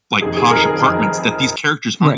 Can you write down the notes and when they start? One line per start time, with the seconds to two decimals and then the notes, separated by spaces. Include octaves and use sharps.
0.21 F1 F2 D#3 G#4
0.37 G#4
0.50 F1 F2 D#3 A#4
0.80 F1 F2 D#3